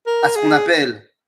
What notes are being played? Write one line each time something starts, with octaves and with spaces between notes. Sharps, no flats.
A#4
G#4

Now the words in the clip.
à ce qu'on appelle